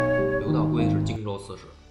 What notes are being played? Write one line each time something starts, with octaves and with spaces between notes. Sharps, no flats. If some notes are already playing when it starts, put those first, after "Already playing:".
Already playing: B1 C#5
G3
D#3
G#1